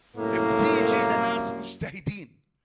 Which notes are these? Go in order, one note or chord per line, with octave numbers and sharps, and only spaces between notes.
C2 F#2 A2 A#3